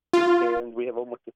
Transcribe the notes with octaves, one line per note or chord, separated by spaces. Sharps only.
F4